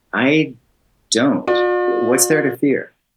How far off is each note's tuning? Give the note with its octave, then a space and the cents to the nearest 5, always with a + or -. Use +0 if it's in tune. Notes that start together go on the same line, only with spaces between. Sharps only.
F4 +45 D5 +35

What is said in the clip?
I don't. What's there to fear?